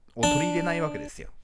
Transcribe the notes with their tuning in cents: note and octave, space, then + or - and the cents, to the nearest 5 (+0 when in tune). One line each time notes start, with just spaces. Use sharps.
D4 +0 A5 +0